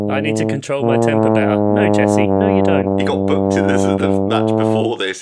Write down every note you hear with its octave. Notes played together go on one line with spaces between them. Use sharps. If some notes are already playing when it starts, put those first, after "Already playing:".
Already playing: G#2
A2
A#2
A2
G#2
G2
G2
G2
G2
A2